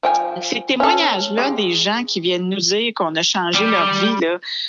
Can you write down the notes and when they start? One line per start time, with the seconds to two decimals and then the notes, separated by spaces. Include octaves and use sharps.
0.03 F3 G5 G#5
0.80 C#4 A4
1.38 G#3 G4
3.55 G3